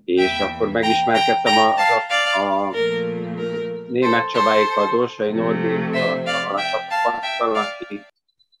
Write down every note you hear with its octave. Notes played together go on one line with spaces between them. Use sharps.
E2 E3 A#3 E5 G5
G5 A#5
G5 A#5
G5 A#5
F5 A5
D5 F5
A#2 F3 A3 A#4
A#4
A4 C5
A4 C5
C3 F3 A3
C5 E5
D5 F5
E5 G5
F5 A5
E5 G5
D5 F5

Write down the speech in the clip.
És akkor megismerkedtem az a, a német Csabáikkal, Dorsai Norbékkal, avval a csapattal, aki